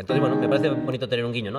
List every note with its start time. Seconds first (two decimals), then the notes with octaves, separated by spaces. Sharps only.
0.09 B2 D#3
0.28 G#3
0.48 D4
0.68 B2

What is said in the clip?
Entonces, bueno, me parece bonito tener un guiño, ¿no?